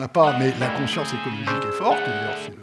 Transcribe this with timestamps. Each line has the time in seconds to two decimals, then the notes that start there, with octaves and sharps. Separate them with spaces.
0.23 G3 G#3 D#5 F#5
0.61 B2 D3 E3 G3 A3 A#3 E4
0.93 C#3 C4 G#4 G#5
1.47 C#4 D4 G#4 C5 E6
1.91 D3 A3 F#5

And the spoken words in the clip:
a pas, mais la conscience écologique est forte, et d'ailleurs c'est le